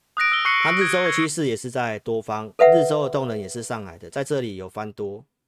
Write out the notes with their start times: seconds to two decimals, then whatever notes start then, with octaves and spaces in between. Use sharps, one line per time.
0.17 D#6 F#6 A#6 D7
0.32 E6 G7
0.45 C#6 D#6 F#6 C7 C#7 F#7
0.62 E6
0.81 G#6
1.06 G#6
2.59 A4 B4 E5 F#5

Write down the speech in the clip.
它日周的趋势也是在多方，日周的动能也是上来的，在这里有翻多，